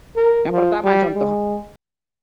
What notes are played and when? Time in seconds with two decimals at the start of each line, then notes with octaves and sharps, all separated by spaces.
0.16 A#4
0.53 F3
0.84 G3
1.15 G#3